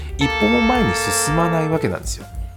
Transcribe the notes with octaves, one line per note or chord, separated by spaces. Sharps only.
A#3 A4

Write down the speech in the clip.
一歩も前に進まないわけなんですよ。